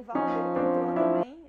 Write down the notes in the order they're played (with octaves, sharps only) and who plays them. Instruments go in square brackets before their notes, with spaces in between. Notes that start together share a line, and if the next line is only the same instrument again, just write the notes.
[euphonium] F3 [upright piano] C#4 D#4
[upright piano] C4 D4
D4 E4